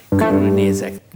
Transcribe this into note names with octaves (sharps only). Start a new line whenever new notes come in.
G2
A3
G2